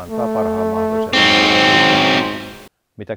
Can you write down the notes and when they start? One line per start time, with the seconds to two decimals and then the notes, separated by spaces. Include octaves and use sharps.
0.10 A3
1.13 G#2 F#3 C4